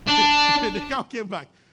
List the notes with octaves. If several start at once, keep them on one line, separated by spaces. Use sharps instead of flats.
D4